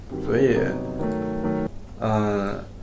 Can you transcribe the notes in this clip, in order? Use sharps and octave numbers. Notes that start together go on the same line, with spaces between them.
D#3 G3 C4 F#4
C3 F#3 B3 D#4
D#3 F#3 A3
D#3 F#3 A3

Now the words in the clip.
所以，嗯，